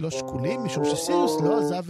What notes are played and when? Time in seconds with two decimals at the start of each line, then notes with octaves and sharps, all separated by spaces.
0.11 C3
0.43 C3
0.75 D3
0.90 E3
1.06 F3
1.22 D#3
1.38 D3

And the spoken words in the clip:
לא שקולים? משום שסיריוס לא עזב